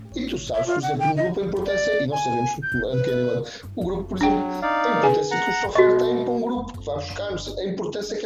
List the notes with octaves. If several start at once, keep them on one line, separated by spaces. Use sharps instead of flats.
E5
F4
F#5
G5
D#5
D5
G#5
G6
B4
F#3 D4 G5
D#4 D5 F5
G#4 B4 G#5
F#5 A#5
B2 F#4 D#5 C#6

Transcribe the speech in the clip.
e tu sabes, por exemplo, num grupo a importância, e nós sabemos, o grupo, por exemplo, a importância que o chofer tem para um grupo que vai buscar-nos, a importância que